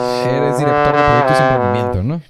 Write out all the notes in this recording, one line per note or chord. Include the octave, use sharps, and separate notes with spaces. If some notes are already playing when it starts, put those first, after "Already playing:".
Already playing: B2
D3
D3
C3
B2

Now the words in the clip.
eres director de proyectos y emprendimiento, ¿no?